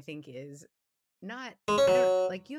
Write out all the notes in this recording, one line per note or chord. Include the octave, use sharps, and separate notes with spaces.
G#3
C#4
F#3